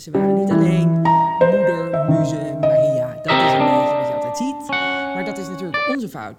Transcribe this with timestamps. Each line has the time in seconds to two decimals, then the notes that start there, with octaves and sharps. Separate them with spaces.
0.15 G3
0.51 E3
1.05 A#5
1.41 C5
1.93 E5
2.08 D#3
2.63 D#5
3.28 C4 C#4 G4 A#4 D#5 E5
3.61 D4
4.69 C#4 F#5
5.74 D5